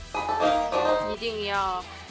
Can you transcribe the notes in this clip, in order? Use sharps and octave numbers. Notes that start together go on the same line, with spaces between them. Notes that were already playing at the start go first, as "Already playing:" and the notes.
G#4 B5
A4
D#3 A#3 D#4 F5
F3 D4 F#4
D#4 C5